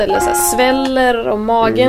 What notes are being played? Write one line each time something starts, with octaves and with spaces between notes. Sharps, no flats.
G#5
F5
F4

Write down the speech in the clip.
eller så sväller om magen.